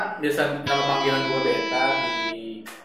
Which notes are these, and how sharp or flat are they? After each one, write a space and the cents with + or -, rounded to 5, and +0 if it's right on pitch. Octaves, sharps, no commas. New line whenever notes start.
E4 +5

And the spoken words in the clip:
Biasa nama panggilan gua Beta di